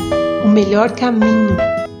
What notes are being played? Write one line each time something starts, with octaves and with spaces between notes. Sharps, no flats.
D5
C5
E5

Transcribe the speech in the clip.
o melhor caminho,